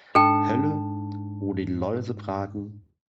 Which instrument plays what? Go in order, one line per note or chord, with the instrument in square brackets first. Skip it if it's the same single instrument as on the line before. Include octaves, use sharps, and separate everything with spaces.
[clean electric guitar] G#2 D4 A5 [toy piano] A4 G5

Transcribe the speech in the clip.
Hölle, wo die Läuse braten,